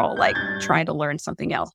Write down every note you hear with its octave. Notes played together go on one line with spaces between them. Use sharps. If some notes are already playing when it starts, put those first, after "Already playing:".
Already playing: F#6
D#4 G6
G#6
G2 G6 A6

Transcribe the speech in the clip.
all like trying to learn something else.